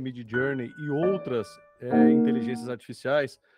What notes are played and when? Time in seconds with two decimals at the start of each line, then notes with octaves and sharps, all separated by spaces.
0.34 F#6
1.03 D5
1.91 A#3 D#4 F#5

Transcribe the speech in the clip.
Midjourney e outras é, inteligências artificiais,